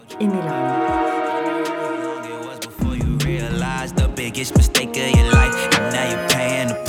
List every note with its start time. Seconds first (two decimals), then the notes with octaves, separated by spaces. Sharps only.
0.12 D#4 E4 F#4 A#4
2.79 B3 E4
2.97 D3 F3
3.24 E4 F4
3.50 F3
4.77 A#3
5.28 F3 D#6 F#6 D#7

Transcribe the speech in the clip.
e Milano.